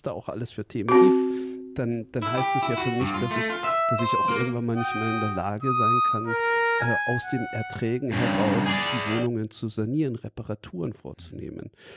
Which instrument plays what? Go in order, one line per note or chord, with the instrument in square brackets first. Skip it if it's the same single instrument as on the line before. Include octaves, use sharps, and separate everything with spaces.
[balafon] C4 F#4
[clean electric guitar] E4
G4
E4
F#4
G2
F4
A3
F4
E5
C5
A#3
[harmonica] F#4 G5 D#6
[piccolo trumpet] D#6
A#4
G#5
F#5
[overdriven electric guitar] G2 C#3
G#4 D5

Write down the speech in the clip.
da auch alles für Themen gibt, dann, dann heißt es ja für mich, dass ich, dass ich auch irgendwann mal nicht mehr in der Lage sein kann, äh, aus den Erträgen heraus die Wohnungen zu sanieren, Reparaturen vorzunehmen.